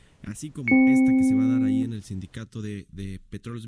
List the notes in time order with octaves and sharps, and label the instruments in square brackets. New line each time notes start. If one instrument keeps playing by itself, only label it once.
[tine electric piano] C4 C#7